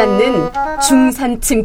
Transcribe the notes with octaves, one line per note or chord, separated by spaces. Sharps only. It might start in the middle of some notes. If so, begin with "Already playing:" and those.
Already playing: B3
C#4
D#4
C#4
D#4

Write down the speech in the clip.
않는 중산층